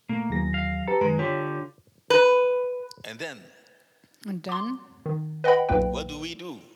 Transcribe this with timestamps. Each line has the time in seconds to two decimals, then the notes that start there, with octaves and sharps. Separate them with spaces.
0.09 A#2 A3 A#3
0.30 D#2 E3 F#3 G#4 A#6
0.54 F5
0.88 G4 A4 B4 A#5
1.01 F#2 D#3 G#3 B4 A#5
1.19 D3 F4 G4 C#5
2.10 B4
4.49 C6 D6
5.06 D#3
5.44 B4 D#5 F#5 G5 B5
5.69 B1 F2 A#2 A#3 B4 G5